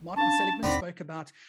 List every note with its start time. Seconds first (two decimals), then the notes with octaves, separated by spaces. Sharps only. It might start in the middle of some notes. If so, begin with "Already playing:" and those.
0.16 C#4 D4 F5 A5
0.38 C#4
0.63 D#2 D3 C4 D#4 B5